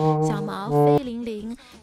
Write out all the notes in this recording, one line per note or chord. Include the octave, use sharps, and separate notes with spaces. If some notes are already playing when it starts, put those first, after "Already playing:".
Already playing: D#3
D3